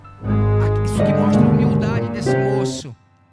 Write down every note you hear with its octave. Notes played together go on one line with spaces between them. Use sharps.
G#1 G#3
G#2 D3 G3 G#3 D#5
D#2 B2
A#2
C3 C#4 G4